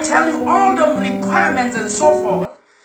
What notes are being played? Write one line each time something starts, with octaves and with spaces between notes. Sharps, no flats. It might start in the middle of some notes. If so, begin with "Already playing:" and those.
Already playing: D#4
B3
B3
C4
G3
G3
B3
G#3
F#4
F3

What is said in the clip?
tell you, all the requirements and so forth,